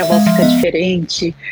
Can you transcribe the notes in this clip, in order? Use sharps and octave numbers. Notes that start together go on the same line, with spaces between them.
E5
G#3 F5
F3 E5
B3 D#5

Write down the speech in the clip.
a voz fica diferente